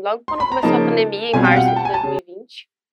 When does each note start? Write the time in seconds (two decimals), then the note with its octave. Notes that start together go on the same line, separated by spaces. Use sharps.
0.28 C6
0.40 B5
0.52 A#5
0.63 C#3 F3 A#3 D#4 A5
1.33 B2 G3 C4 F4 G#5
1.45 G5
1.51 F5
1.56 F#5
1.68 G5
1.76 A5
1.85 G#5
1.94 A5
2.03 C#3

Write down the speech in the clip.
Logo quando começou a pandemia, em março de 2020